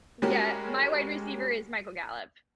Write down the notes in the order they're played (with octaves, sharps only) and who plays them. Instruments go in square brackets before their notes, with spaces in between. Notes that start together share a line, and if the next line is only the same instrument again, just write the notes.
[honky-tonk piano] G3 G#3 C#4 F#4 G4 A#4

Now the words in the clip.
yeah, my wide receiver is Michael Gallup.